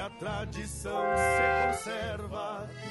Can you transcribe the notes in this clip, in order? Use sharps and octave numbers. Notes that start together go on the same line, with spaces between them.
G4 C5 F5 G5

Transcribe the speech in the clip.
a tradição se conserva,